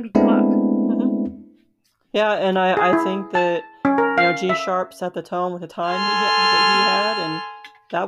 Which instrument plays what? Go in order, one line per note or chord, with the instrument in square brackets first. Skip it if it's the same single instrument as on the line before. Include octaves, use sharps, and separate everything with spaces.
[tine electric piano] G#3 A3 B3 C4 D4 E4
[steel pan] G#4
E4
A5
C#4
A#4
F5
E5
[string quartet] A4 G#5 C6 F6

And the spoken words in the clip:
beat the clock. Mm-hmm. Yeah, and I, I think that you know G Sharp set the tone with the time he that he Mhm. had, and that